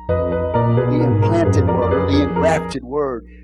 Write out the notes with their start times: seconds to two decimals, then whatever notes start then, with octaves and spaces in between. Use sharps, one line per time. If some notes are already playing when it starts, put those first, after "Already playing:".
Already playing: A#5
0.09 F2 B4 D#5
0.32 B4 D#5
0.54 A#2 A#4 D5
0.77 B2 G#4 B4
1.00 A#4
1.11 G#2
1.22 A#4
1.45 F#2 G#4 B4
1.62 F2
1.67 A#4 D5
1.79 F#2 D5
1.91 G#4 B4
1.96 F#2
2.13 F2 G#4
2.30 F2
2.36 A#4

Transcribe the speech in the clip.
The implanted word or the engrafted word,